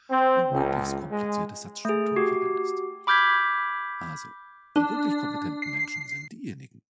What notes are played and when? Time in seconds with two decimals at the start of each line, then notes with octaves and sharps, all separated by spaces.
0.10 C4
0.51 C#2
1.11 G#3
1.85 A3 G#4
2.16 F#4 G4
3.07 B5 D6 F6 G6 G#6 B6
4.76 D4
5.62 C7